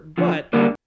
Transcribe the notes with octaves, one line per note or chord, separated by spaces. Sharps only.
F2 D3 F3
D3 G3 A#3 D4